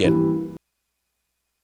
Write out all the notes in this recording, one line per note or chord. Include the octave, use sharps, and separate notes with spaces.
E3 G3 A#3